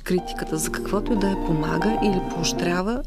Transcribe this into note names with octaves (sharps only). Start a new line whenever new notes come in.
A#3 G5
A#3
G3
A#2
A#2
D4
A#3 A5
A#5
D4 A5
A#5
A#3
A5
A#3
G3 A#5
D#4 G5
C3 G5
C3
A#3
C3
F3 F5